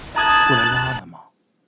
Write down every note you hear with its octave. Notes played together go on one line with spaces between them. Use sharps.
A5 A#5 D#6 F#6 G#6